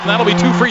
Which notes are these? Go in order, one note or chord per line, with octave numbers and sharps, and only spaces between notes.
F3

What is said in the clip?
and that'll be two free